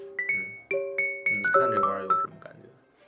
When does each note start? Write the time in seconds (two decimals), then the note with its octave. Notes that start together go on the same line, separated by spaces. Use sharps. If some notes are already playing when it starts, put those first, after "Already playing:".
Already playing: G4 C#5
0.19 B6
0.29 C#7
0.71 G4 C#5 D7
0.98 C#7
1.26 C#7
1.45 F#6
1.54 G4 C#5 E6
1.77 E6
1.83 D6
2.10 E6